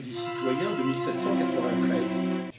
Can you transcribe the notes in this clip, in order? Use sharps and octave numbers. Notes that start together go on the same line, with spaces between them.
F4 F5 B5 E6
F#3 C4 E4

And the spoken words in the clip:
du citoyen de 1793. Je